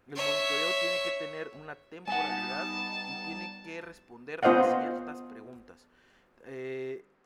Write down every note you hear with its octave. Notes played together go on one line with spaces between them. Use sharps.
C#5 E5
G3 B3 D#4 F#5 G#5 A5
B3 F4 C5 D#5 F5 F#5